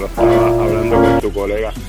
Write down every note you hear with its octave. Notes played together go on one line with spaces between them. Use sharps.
A#2 A#3 E4
A#2 A#3 C#4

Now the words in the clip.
lo estaba hablando con su colega